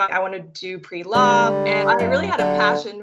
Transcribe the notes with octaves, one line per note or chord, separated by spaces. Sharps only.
D3 G3 G#3
F#2 F4 E5
D3 F#3 G4 A4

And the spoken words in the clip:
I want to do pre law. And I really had a passion